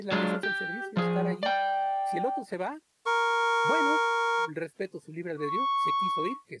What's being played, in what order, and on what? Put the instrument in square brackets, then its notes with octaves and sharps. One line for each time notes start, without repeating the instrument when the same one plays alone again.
[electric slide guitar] F#3 G#3 D4 D#4 F4
G4
F3 G#4
D5 G5
[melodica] A#4 C#6
[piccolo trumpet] C#6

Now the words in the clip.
es, la, ese es el servicio, estar allí. Si el otro se va, bueno, respeto su libre albedrío, se quiso ir, que